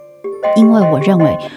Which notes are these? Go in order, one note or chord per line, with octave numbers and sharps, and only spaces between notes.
G4
C5 D#5 G5 C6
G4
C5 D#5 G5 C6
G4
C5 D#5 G5 C6